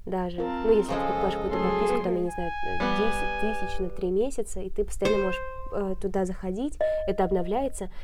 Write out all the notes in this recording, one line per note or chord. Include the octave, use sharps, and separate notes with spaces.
C4 F4 A#4 A5
C#3 F3 G#3 A4 D#5
F#3 A3 C#4 G#4 A4 C6
G#5
G3 B3
C5
D#5